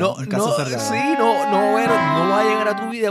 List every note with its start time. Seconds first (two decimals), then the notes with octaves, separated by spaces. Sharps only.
0.78 C#4
1.51 C4
1.86 G3 E4 C6
2.15 G4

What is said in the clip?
No, no, sí, no, no, va a ver- no va a llegar a tu vida